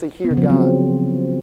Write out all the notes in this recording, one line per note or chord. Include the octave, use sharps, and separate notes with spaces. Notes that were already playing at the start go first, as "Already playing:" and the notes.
B3
C#3
F3
F#3
C4